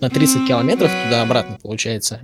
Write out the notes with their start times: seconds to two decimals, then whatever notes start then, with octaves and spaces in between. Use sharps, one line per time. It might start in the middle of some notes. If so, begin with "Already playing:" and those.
0.11 C4
0.76 F#3 B4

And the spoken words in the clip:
на 30 километров туда-обратно, получается,